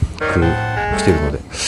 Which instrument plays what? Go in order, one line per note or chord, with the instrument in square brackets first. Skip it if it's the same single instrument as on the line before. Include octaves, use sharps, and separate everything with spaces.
[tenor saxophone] D#3 [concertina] D#4 C#5 D5 [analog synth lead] A#4
[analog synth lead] A2 [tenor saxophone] C4 [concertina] F#5 A5
[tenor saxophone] G#3
[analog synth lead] G3 [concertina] A3 A4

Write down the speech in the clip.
来る来てるので、